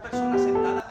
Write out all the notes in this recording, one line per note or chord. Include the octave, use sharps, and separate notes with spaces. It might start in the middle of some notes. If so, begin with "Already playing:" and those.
B3
G4
A4